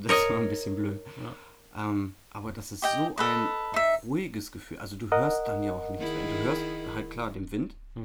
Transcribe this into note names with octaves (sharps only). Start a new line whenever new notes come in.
A#4 C#5 D#5
G4 D#5 G5
A4 B4 D#5
D#4 E5
A#4 D#5 F#5
D#3 E4 G#4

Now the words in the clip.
das war ein bisschen blöd. Ja. Ähm, aber das ist so ein ruhiges Gefühl. Also du hörst dann ja auch nichts mehr. Du hörst halt klar den Wind Mhm.